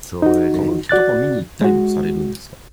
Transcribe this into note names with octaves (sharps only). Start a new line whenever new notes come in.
D#4 F#4
F#4 D5 F#6 A6
G#3 F#4